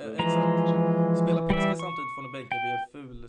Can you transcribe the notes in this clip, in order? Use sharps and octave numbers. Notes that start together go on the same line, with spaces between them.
E3 F3 G#3 A#5
G3 D5 E5
C#6
G5